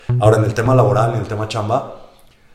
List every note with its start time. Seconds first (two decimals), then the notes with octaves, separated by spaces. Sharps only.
0.09 B2
0.25 A#2
0.66 B2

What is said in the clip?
Ahora, en el tema laboral, en el tema chamba,